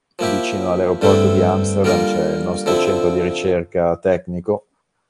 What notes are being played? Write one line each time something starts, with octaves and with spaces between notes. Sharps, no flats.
F3 A#3 E4 G4
G2 D3 A3 C4 E4
D3 G3 A#3 F4 A#4
D3 F3 C4 E4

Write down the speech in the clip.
vicino all'aeroporto di Amsterdam, c'è il nostro centro di ricerca tecnico,